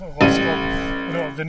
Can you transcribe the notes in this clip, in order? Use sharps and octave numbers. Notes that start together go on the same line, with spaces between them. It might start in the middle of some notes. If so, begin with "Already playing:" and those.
A1 G3 D#7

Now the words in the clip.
Rostock. Oder wenn